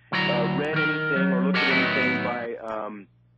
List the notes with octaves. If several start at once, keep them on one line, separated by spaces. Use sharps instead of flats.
D2 F#3 E4 D5 A#5
D#3 A#4
F#3
G4 A#4 C#5 D#5 F#5 A5
A2 D#3 F#3 B3 D#4 E4